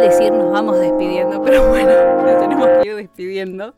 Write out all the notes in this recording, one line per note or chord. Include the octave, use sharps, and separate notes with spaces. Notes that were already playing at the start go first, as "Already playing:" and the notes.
Already playing: F3 G#3 C4 D#4 F4
C3 G#3 D#4
C3 G#3 D#4
G#2 D#3 C4 D#4
G#2 D#3 C4 D#4
D#3 C4 F4
D#3 C4 F4
F3 A#3 D#4